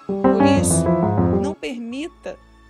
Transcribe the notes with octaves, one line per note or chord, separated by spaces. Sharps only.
G3
G3 C4
G2 C#4
F2
E3
F3 E4
G#2
F2
G3